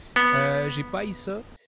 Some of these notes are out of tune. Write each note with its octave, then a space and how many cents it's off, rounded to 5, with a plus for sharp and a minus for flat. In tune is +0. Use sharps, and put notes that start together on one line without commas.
B3 -10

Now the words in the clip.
Euh, j'ai pas eu ça.